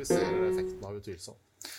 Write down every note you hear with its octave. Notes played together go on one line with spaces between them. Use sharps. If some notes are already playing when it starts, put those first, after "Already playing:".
F3
F#3